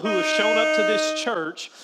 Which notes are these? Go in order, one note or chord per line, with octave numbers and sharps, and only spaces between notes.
D#4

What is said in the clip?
who have shown up to this church